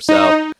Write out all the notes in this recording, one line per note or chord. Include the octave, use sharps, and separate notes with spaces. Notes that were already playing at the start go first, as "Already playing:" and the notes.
D#4